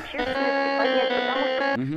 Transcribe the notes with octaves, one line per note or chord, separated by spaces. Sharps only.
B3
C4
C#4
C#4
C4
B3
C4
C#4